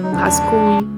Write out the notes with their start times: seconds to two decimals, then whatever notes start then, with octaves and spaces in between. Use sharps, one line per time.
0.03 D#4
0.12 E1 E2 C#3 F3 D4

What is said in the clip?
num rascunho.